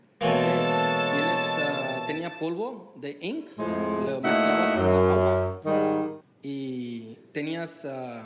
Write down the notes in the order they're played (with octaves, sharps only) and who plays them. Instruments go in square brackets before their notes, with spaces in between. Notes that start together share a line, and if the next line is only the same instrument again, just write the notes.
[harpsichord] B2 E3 A#3 [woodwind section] G#3 [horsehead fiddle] A4 C#5 [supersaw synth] A5
[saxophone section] F2 A2 F3 G#3
A2 A#3 D#4 F#4 E5 F#5
F#2
G#2 D#3 G3